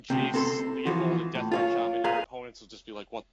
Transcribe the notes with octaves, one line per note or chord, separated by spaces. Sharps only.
D2 C3
C4 A4 A#5 C6
E3 F3 F#4
A2
F4 G#4 C#5
G#4 B4 C5 F5 A#5